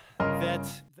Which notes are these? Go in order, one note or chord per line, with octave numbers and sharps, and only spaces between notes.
G1 C#3 A#4 D#5 C6 F6